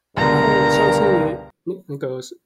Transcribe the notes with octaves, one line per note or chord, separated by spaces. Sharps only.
C#2 G2 B2 D3 A#4 A#5